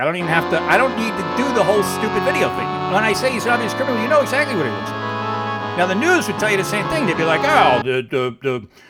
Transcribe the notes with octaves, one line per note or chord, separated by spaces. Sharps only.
F2 F3 B3 D4 G#4
F4
F#4
F4
F4
G#4
F#2 F3 B3 D4 A4
C#5
B4
D5
F#2 C#3 F#3 C#5
G#4
C#5
F#4
F#2 D3 F#3
F#4
F4
F#4
G#4
A2 F3 B3 D4 C#5
D5
D5
B4
A2 G#3 D4 C#5
A2 G#3 C#4
B4
A4
B4
C#5
G#2 G#3 B3 C#5
C#5
D2 C#3 F3 A4
B4
C#5
A4
B4
F#2 C#3 G#3 C#4 G#4
G#4
A4
A4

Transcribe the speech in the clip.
I don't even have to I don't need to do the whole stupid video thing. When I say he's an obvious criminal, you know exactly what he looks like. Now the news would tell you the same thing. They'd be like, "Oh, the the the